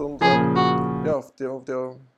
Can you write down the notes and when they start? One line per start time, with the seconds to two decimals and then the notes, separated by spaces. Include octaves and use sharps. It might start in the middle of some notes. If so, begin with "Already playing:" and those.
0.21 C#3 F3 G#4
0.32 A#2 C#3
0.56 F#4